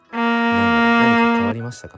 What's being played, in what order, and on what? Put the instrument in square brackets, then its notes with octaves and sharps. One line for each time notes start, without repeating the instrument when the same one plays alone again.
[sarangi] A#3